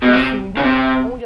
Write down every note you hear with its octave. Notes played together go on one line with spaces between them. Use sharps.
B2
C3
C#3
C3